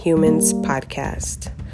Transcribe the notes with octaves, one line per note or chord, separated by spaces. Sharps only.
G3
A#3